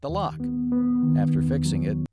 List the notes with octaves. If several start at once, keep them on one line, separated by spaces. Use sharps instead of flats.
D#2
B3
B3
D#3
E2
F#3